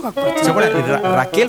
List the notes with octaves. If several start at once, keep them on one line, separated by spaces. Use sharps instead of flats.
C#4
E4
D#4
C4
A3
E3
G#3
F#3
E3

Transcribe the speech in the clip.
갖고 ¿Se 왔잖아요. acuerdan? Ra- Raquel